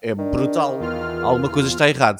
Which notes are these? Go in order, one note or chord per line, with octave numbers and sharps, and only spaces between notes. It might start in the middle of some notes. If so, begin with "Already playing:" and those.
D#3 D4
E2 F4 A#4 F6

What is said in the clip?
É brutal. Alguma coisa está errada.